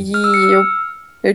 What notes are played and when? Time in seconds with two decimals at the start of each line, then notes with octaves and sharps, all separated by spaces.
0.14 F6
0.24 E6
0.34 C#7
0.44 E6
0.53 F6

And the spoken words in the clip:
E eu, eu